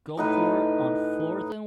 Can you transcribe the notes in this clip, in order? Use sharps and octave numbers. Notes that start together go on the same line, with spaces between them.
A2 D#4 B4